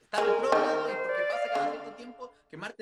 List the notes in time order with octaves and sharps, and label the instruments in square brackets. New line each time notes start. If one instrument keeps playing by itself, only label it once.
[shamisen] G#3 [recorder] A#4
[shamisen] D#3
[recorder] C5
D5
F5
[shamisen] D3